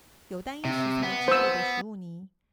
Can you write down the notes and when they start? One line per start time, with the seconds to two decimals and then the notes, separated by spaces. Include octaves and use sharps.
0.65 C3
1.03 B3
1.28 C5 E6